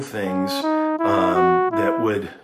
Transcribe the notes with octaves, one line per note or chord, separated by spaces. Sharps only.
C#4
D#4
E4
F#4
E4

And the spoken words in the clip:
things um, that would